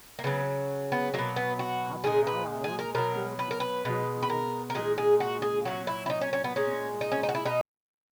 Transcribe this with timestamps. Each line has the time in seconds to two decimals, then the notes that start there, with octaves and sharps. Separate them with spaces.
0.19 A#3
0.24 C#3 F#3 B3
0.92 B3
1.14 B2 F#3 A#3
1.36 B3
1.59 F#4
2.04 A#2 G#3 G#4
2.27 B4
2.64 G#4
2.79 A#4
2.95 B2 F#3 A#4
3.39 B4
3.51 A#4
3.60 B4
3.85 B2 G#3
4.23 B4
4.30 A#4
4.70 A#4
4.75 A#2 G#3 G#4
4.98 G#4
5.20 F#4
5.42 G#4
5.65 A#2 F#3 F#4
5.87 E4
6.06 E4
6.10 D#4
6.21 C#4
6.33 C#4
6.44 B3
6.56 A#2 G#3 C#4
7.01 D#4
7.12 C#4
7.23 D#4
7.29 F#4
7.35 E4
7.45 B2 D#4